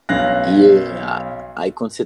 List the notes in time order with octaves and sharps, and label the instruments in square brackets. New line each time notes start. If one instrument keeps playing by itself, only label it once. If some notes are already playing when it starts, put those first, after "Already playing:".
[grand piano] B1 C#4 F5 F#6 A#6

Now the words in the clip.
E Aí quando você